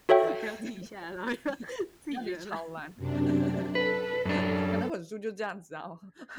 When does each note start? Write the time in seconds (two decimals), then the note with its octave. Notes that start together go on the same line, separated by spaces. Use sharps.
0.09 F#4 A4 C#5 E5 G5
2.97 F#2 C3 D4
3.75 A4 B4
4.25 F#2 D4